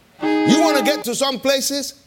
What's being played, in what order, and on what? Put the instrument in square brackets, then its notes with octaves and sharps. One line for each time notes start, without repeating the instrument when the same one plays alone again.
[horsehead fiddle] D#4 G#4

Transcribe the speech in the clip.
You want to get to some places?